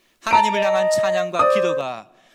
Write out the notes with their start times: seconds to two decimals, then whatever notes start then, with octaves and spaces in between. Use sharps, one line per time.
0.31 A5 A#5 D7
0.53 D#5
1.39 C5 D5 D#6